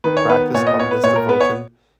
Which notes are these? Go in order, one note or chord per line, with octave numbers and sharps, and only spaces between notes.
D#3 B4
C#5
B3 B4
A#2 C#5
D#5
B3 C#5
B4
A#2 C#5
A#4
B3 B4
C#5